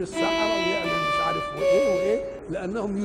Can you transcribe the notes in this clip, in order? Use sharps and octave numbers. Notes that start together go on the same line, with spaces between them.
E4
D5
C#5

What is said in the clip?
السحرة ويعمل مش عارف وإيه وإيه لأنهم